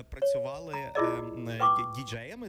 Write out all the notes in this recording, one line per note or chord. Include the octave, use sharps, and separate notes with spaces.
C#5
A#5
E4 F4 G#4 A#4 D5 D#5
B4 G5 C#6 D6